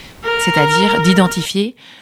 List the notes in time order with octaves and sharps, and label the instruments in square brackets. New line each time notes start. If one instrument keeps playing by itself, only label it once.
[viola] A#4